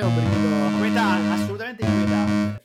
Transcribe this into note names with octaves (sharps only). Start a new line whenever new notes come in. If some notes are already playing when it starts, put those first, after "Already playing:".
A#2
G2
G#2
A2
G#2
G#2
G#2